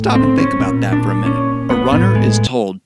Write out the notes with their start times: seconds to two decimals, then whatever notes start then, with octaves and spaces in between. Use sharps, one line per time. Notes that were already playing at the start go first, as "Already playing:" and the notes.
Already playing: A2
0.15 C4
0.38 C#4
0.60 A#2
0.93 D4
1.26 C#4
1.70 B3
1.92 A2 B3
2.15 G#3